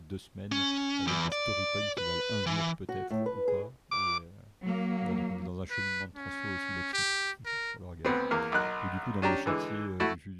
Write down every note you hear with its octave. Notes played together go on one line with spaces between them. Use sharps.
C#4
E2
D5
B4
E3
F#4
A2
B4
G#4
D6
F#3 A#3
B4
C#4
G4
A#4
D2 B3 C4
E2 A#3 A#4
B1 D#4 A#4 F#6
C#4 D4 G4 A#5
D3 E3 G#3
A3 E4 F#4 A4